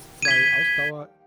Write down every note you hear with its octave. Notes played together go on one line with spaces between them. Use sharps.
G#6 B6 D#7 G7